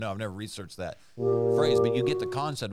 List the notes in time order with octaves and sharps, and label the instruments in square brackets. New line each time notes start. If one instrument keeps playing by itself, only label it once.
[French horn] A#2 [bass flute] G4
[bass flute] F#4